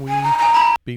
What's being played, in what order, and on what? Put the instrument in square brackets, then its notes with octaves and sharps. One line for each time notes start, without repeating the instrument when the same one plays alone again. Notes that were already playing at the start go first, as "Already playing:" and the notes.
[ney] G#5
A#5
[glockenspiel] G#5 [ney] A#5
[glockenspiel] A#5 [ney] B5